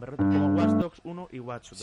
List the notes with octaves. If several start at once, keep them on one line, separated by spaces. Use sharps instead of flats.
G2
A3